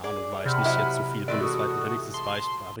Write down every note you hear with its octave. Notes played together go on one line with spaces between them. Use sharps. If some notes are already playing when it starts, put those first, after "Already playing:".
G#4 D5
C3 F#5 B5 F6
F#3 E4 D#5
E3 G#3 A3 A#4 D5
F#4 A4 C#6 D#6
A5 C6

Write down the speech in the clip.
Ahnung, war ich nicht jetzt so viel bundesweit unterwegs ist, war ich, habe